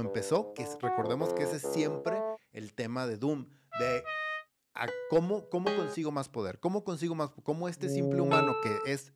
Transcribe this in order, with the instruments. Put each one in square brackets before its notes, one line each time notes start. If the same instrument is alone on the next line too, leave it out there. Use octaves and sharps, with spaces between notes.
[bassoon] G2
G#2
D3
F#4
F2
F2
C#2
A3
[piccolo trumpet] E5
D#5
[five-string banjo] B4
G#3 G4 G#4 C#5
[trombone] C#3
[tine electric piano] A4 E6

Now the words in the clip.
empezó, que recordemos que ese es siempre el tema de Doom, de a cómo, cómo consigo más poder, cómo consigo más, cómo este simple humano que es